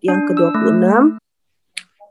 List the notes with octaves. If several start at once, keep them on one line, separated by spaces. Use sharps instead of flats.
D4
E6
A3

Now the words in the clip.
yang ke-26.